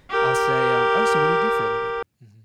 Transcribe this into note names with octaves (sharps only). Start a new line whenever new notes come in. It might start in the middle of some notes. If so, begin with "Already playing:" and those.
G4 A#4